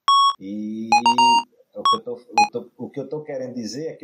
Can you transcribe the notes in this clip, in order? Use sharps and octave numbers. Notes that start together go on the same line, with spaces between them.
C#6
G#5
A#5
A#5
C#6
G#5